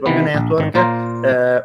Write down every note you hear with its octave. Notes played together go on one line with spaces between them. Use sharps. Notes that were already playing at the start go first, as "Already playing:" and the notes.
C3 D#3 E3 B3
A#1
G#1 D#3
A#2 A#3 F4 C5 A#5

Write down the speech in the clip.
proprio network eh,